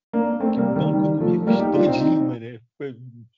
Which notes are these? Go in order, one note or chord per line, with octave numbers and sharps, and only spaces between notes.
A#3 D4
A3 C4
G3 A#3
D#3 G3
D#3 G3
F3 A3
A3
G3 A#3
D#4 G4
D4 F4
C4 D#4
C4 D#4